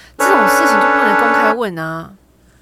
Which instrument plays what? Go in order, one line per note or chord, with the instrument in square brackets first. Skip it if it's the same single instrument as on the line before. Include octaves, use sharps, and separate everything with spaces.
[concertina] C#4 D4 A4 B4 C#5